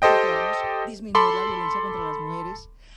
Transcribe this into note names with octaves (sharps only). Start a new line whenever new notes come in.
G4 A4 C5 D#5 G5
A4 B5 C6 D6